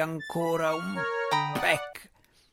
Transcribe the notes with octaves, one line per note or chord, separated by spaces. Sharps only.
A6
B5
C#6 F6
A#4 C#5
D3 G5 A#5 B5 D#6
D5 F#5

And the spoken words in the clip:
ancora un peck.